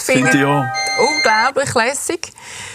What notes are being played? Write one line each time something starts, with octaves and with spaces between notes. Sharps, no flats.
D#5 G5
C7